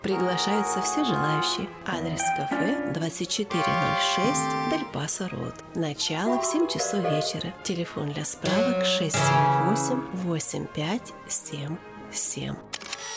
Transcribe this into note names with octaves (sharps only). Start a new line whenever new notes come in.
A2 F#4 G#4 A#4
F4
E2
G5
B3 C#4 D4 F4 D5
F4 G4 C#5 C6 D6
D2 D#3 C4 A4
A5
F#4 E5 G5 B5 C#6
G4 C6 D6 E6
G4 B4
A#4 C5 D5 F5
G4 A4 C5 D5 D#5 F5
F#3
C#3 E3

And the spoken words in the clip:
Приглашаются все желающие. Адрес кафе 2406 Дель Пасо Роуд. Начало в 7 часов вечера. Телефон для справок 678 8577.